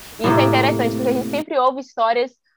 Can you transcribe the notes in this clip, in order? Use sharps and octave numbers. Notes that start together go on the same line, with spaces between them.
A2 C3 A#3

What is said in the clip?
E isso é interessante porque a gente sempre ouve histórias